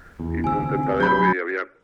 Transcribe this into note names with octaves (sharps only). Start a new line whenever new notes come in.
E2
D2 C3 G#5 E6
F#3 B5 G6